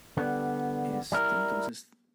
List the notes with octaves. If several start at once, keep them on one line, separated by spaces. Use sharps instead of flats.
D3 G3 B3
G3 E4 A#4